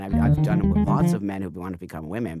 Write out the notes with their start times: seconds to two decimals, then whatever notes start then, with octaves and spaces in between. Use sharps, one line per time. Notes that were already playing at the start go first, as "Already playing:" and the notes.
0.13 D#2 A#3
0.25 D3
0.37 D3 D#3
0.50 F3
0.63 D#2 G3
0.76 G#3
0.87 D3 G3
1.00 F3